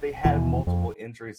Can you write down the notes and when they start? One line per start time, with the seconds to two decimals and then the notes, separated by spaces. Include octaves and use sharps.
0.25 D#2 B2 E3
0.67 F2